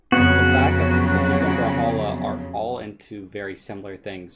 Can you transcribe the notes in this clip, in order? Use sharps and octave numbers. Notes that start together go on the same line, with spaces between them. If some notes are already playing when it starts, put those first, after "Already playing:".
F2 C#3 F#3 B3 F#4